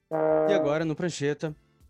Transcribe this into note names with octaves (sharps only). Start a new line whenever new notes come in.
D#3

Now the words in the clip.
E agora no Prancheta,